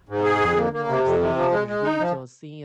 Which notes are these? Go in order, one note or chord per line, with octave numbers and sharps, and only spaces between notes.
G#2
G#4
F2
A#3
A#3
C3
F2
C3
F3
G#3
G#3
D#4
F3